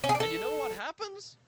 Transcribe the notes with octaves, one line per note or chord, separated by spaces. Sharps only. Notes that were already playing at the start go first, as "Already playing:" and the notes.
C#4
G#4
D4
A4